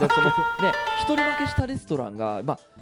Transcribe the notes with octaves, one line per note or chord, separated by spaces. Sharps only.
A#4
A#4
D5
A4
D4